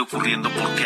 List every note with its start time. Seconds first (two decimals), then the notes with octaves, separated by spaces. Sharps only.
0.12 D3 F3 A3 E4
0.45 C4
0.55 D3 F3 A3 B3 E4